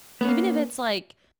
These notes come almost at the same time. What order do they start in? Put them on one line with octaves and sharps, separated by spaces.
B3 C#4 A#3